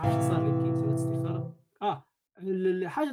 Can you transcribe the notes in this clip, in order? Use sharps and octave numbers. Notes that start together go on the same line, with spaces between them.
A2 C3 E3 F5